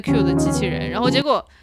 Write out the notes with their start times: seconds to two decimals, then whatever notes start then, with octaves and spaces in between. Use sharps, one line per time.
0.07 D#2 C#3 F3 C#4
0.29 F4
0.37 D#4
0.46 C#4
0.55 B3
1.04 C#3 F3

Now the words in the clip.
Q 的机器人。然后结果